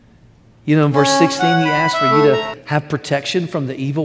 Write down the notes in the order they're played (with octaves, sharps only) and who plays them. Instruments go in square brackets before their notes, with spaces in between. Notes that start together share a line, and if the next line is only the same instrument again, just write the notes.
[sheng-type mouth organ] C#4
F#5
B5
E5
A3
A#5